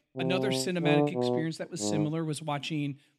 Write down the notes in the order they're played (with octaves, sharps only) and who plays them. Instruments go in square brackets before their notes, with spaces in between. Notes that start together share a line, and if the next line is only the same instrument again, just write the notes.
[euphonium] C3
D3
B2
G#2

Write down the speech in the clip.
Another cinematic experience that was similar was watching